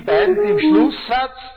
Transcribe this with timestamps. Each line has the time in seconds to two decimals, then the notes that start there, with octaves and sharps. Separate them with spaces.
0.08 G#4
0.26 F#4
0.35 G#4
0.62 D#4